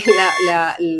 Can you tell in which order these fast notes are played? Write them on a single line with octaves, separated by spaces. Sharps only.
C7 A6 C#6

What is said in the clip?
la,